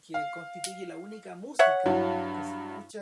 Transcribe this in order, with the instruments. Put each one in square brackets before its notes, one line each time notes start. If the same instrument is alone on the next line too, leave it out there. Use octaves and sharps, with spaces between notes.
[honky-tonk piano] F5
[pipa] C#5 E5 F#5
[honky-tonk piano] G2 F#3 E4